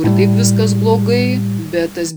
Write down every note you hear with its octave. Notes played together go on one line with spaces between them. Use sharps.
A2 G3